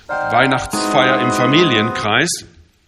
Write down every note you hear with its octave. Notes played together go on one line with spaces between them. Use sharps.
D#4 C5 D5 F#5 G5 F6
G#3 B3 C4 D#4 E4 F#4 D#6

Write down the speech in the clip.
Weihnachtsfeier im Familienkreis.